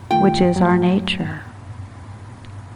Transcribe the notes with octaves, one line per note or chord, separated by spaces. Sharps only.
D#3 A3 F4 G5
F#3 A3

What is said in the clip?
which is our nature.